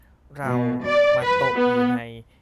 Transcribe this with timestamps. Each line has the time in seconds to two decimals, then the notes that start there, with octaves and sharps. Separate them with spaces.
0.46 B2
0.84 D5
1.23 B4
1.56 B3